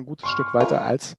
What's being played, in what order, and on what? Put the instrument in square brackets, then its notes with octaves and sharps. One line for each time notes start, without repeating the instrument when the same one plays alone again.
[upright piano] C6 C#6 F6
[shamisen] F4